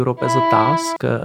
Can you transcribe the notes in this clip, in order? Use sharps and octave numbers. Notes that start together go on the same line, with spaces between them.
E4